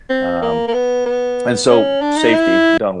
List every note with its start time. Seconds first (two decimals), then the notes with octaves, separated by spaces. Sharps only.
0.10 C4
0.42 A#3
0.68 A#3
0.73 B3
1.06 B3
1.70 C#4
2.01 D4
2.17 D#4
2.34 E4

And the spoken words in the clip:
Um, and so safety done